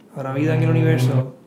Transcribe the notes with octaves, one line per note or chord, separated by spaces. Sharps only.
B2
C3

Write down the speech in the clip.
¿Habrá vida en el universo?